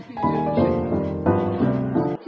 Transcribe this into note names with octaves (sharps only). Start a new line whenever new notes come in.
G#5
D#2 D#3 G3 B5
G#5
D5
F1 D#2 D3 F3 C5
F2 D#3 G3
G#1 G2 F3 B4
D2 C3 G3
D3 F3